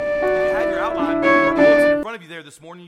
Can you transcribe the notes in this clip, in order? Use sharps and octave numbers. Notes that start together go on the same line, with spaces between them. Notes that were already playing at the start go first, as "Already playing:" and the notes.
Already playing: D5
F#4
E4
E4
D4
E4
E4 C#5
E4
D4 D5